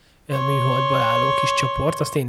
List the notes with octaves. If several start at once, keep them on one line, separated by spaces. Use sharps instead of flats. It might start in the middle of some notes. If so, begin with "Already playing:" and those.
C#5 C6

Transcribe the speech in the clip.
műholdból álló kis csoport, azt én